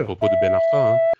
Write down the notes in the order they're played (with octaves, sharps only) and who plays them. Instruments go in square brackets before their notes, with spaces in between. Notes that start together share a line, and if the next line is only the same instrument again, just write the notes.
[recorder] E5